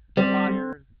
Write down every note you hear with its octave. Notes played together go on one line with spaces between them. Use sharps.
G3 C4